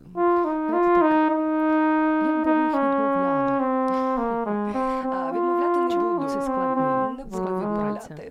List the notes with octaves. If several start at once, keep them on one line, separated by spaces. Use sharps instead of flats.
F4
D#4
F4
D#4
D#4
D#4
C#4
C4
A#3
G#3
C4
C4
F4
F4
C#4
C4
C4
F#3
G#3